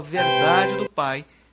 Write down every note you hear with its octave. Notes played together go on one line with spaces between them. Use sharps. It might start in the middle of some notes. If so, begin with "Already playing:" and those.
C3 B4 C5 G5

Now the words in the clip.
verdade do Pai.